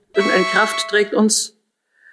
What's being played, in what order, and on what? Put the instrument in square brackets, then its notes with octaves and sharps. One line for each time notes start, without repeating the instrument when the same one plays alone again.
[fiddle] E5 C#6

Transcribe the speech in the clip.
Irgendeine Kraft trägt uns.